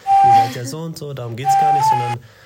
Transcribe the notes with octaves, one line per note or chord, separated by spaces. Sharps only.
G5
G5
A5
G#5